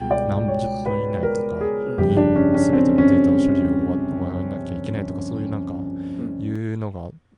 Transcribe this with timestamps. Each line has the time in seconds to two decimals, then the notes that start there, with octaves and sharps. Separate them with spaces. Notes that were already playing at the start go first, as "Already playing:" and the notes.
Already playing: C#2 B2 G3 G5
0.11 D5
0.48 C#5
0.86 B4
1.23 A#4
1.61 G#4
1.98 G1 F2 C#3 G4
2.17 D4
2.35 C#4
2.54 C#4
2.73 C4
2.98 C#4